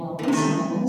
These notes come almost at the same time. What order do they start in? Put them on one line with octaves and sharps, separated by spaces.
E3 A2 C3 D#3 A3